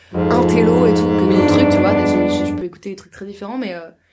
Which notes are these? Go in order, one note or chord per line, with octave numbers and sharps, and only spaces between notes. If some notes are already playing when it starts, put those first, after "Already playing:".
F2 G#2 F3 F4
G2 G#3 B3 D4 D5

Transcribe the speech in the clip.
intello et tout que Oui. d'autres trucs, tu vois. J'ai, je peux écouter des trucs très différents, mais